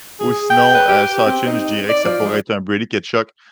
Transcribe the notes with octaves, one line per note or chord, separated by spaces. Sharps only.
G#4
G5
B4
G4
C4
D#4
D5
F3
G#3